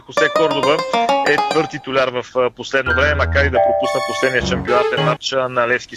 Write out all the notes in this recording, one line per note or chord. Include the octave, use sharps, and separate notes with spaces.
D5
D#5
D#4
C5
C5
A#3
C#4
G5
G#4
G5
E2 F6 G6
D5 E5 G5
C#6 A6 C#7
C#2 F#2
G#4 A4
D#3 C#4 G#4 F#7